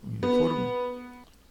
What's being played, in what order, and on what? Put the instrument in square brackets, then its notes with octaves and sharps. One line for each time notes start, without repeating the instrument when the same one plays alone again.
[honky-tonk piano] B3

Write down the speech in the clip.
un informe.